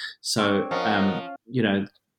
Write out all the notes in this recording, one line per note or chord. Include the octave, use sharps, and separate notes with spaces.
C4 D4 C#5
F3 C#4 A#4 D#5 F#5